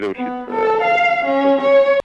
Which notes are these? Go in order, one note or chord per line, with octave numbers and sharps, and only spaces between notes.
B3
A4
F5
C#4
C#5